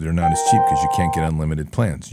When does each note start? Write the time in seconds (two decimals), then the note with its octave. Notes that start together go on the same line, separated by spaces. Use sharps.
0.22 G5
0.34 A#4
0.46 G5
0.58 C5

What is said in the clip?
They're not as cheap because you can't get unlimited plans.